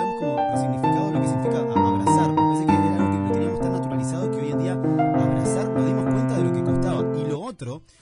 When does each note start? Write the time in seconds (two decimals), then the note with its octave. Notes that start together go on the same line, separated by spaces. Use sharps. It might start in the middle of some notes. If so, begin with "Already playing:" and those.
Already playing: A#3 A5
0.22 D4
0.37 G5
0.53 C3
0.83 D#3 A5
1.15 C3
1.45 A#3
1.75 G2 A#5
2.06 D#3 A#5
2.37 D#3 A#5
2.68 G2 A5
2.99 G2
3.30 A#3
3.60 C3
3.92 C3
4.22 A3
4.52 C3
4.84 D#3
4.99 F5
5.14 C3
5.45 A3
5.76 C3
6.06 C3
6.37 F3
6.67 C3
6.98 A3